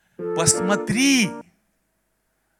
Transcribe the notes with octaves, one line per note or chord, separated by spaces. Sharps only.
F3 A4
A#3 D4 F4
F3
A#3 D4